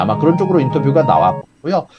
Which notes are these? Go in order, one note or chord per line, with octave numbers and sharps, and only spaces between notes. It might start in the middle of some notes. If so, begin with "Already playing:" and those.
Already playing: D#3 A#3 F5 G#5
A#2 G#3 A#5
G5
G#5
A#5
C#3 G#3 G#5
A#5
C#5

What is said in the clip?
아마 그런 쪽으로 인터뷰가 나왔고요.